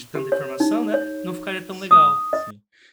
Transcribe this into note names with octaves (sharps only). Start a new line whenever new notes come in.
G4
C#5
D#4
C#5
D#6
D#5